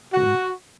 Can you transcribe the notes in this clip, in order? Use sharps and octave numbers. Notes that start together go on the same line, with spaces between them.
F#4